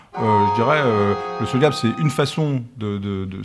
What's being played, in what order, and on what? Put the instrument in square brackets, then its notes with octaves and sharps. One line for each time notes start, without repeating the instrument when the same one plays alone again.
[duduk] F3 [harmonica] F#4 G#4 [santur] F#5 A#5 [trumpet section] G5 D#6